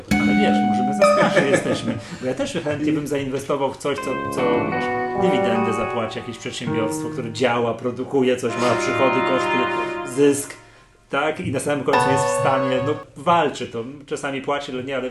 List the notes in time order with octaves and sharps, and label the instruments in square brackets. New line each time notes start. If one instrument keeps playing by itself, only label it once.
[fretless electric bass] G#3 D4 [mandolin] F#5
[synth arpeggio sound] D5 D#6
[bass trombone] C#2 [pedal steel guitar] C5
[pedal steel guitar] E3 D4 F#4
[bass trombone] B3 [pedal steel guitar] F#4
[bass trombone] G3
[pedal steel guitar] F#4 G#4
[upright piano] D#3
[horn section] F#3 G3 D#4 F4
[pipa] B3 A5 [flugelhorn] C#5